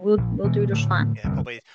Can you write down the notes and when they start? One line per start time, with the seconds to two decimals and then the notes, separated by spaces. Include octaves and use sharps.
0.17 A#1
0.44 B2 E3 G#3
0.72 A2 D3 A3
1.24 G1 C2 F2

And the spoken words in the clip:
we'll we'll do just fine. Yeah, probably